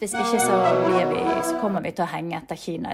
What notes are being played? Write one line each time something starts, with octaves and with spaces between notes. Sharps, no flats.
A#3 F#5
B2 F#5
F#3 E5
E4
B2 F#4
B3
E4
B3
E3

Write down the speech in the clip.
Hvis ikke så, vi, så, kommer vi til å henge etter Kina.